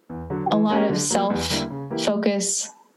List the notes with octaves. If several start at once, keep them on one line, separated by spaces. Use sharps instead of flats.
E2
D3 F#3
E3
A#3 C#4 G4 A#4
D3
F#3 A#3
E2
D3 G3 A#3 E4
C#3
E3 A#3 E4 G4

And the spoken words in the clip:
a lot of self focus.